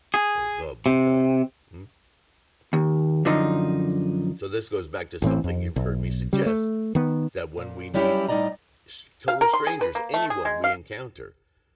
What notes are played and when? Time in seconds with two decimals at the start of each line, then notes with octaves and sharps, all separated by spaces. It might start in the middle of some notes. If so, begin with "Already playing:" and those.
0.14 G#4
0.86 C3
2.73 D#2
3.25 F#2 D3 F3 D#4
5.22 A1 A2 E3 C4
5.44 F2
5.76 B1
6.33 C#3 G3
6.46 A3
6.95 D#3 B3
7.57 A#2
7.94 F#3 G3 C#4 D4 E4 G4
8.29 A2 G3 D#4 D5 D#5 A#5
9.28 F5
9.41 A#4
9.54 C6
9.67 G#4
9.81 B4
9.95 A#3
10.14 A3
10.30 G#4
10.45 G#3
10.64 F5